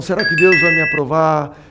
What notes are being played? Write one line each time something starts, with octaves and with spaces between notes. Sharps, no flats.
G#6
E7
B6
B6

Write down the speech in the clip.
Será que Deus vai me aprovar?